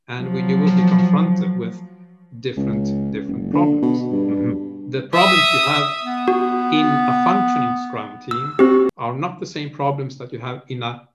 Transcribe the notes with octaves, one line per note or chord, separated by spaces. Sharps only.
F3 F#3
C#2
F#1
D3
B2
G2
E5 D#6
B3
F#4
E6
C4 F#4 G4